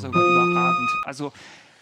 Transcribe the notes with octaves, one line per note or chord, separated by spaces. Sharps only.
F3 D#6
D#6